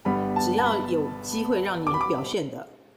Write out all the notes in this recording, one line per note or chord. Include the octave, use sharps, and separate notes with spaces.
G1 G2 G3 B3 B5
A5
A5
B5
D6
B5
D6